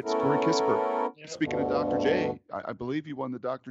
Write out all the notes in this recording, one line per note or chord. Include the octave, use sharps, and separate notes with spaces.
A3 B3 C#4 E4 A4 A#4
D2 G2 B2 D3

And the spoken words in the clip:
It's corey kispert Speaking of Dr. J, I, I, believe you won the Dr.